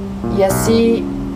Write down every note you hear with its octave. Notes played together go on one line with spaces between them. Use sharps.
A#2
G4
B1
G#2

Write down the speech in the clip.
y así,